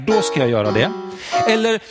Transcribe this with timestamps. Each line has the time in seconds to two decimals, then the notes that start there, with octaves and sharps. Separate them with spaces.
0.10 C#4 E4 A#4 G5 A5 A#5
0.65 F#3 G3
1.31 D#4 E4 F#4 D5 F5 B5